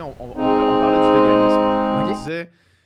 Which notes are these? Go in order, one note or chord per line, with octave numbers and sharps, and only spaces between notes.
G#3 C4 D#4